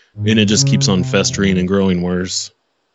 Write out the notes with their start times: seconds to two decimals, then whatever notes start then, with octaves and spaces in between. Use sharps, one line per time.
0.16 G#2
0.52 C#3
0.94 C3
1.31 E2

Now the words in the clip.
and it just keeps on festering and growing worse.